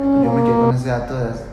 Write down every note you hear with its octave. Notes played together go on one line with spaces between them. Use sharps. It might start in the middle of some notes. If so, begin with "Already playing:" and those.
Already playing: C#4
A#3